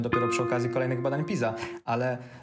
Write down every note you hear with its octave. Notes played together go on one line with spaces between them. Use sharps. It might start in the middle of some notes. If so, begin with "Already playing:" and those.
F4 D#6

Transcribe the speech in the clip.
dopiero przy okazji kolejnych badań PISA, ale